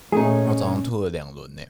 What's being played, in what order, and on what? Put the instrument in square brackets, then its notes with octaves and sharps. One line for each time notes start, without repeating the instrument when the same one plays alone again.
[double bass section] A#2 C#4 [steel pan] A3 [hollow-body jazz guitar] D#4 G#4